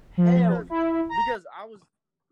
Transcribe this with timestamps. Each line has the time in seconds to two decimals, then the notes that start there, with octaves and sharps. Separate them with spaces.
0.17 F3
0.70 E4
1.09 A#5